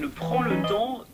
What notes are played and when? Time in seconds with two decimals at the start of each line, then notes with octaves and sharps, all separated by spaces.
0.19 E3
0.34 B3
0.50 F#3 C#4 D#4
0.64 C5 D#5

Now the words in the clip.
ne prend le temps